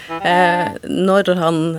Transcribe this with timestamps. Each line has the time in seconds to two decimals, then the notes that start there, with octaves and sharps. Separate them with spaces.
0.10 E3
0.20 G3
0.30 D4